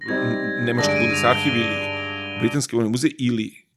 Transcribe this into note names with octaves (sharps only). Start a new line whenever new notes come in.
A#6
C3 G3 C4 D#4 G#6
G2 D3 G#3 D4 A#6
D7
D#7
F7
G7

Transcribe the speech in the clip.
Nemački Bundesarhiv ili Britanski vojni muzej ili